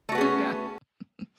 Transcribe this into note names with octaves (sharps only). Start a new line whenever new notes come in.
A3 B3 C#4 F#4 G#4